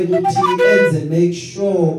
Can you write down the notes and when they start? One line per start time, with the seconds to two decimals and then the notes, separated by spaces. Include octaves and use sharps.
0.12 E5
0.24 G5
0.35 G5
0.42 D6
0.47 B5
0.58 B4